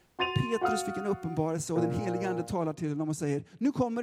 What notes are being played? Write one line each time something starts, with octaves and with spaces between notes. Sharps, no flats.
F#4 C6 A6 D#7 F7
F#4 F5 F#5 D#6 F6
A#2